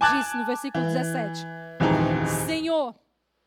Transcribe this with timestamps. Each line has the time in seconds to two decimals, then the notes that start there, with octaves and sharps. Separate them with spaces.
0.01 G#5 A5 D6 F#6 G#6 A6
0.75 E3
1.80 D#1 F2 G#2 E3 D#4